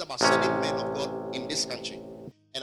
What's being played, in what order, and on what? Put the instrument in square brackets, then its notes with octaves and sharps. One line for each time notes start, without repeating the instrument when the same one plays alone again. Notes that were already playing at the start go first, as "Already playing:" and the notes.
[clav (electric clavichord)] A1 C3 C#4